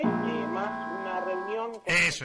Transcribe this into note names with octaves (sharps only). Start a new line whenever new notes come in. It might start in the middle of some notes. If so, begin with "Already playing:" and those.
A#1 G#3 A3 C4 E4